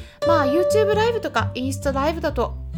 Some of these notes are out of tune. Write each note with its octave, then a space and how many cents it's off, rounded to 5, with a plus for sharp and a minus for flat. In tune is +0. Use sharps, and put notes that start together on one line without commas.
D5 -15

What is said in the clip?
まあ YouTube ライブとかインスタライブだと